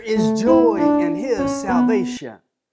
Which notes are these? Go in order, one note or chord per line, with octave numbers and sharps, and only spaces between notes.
A3
E4
D4
C#4
B3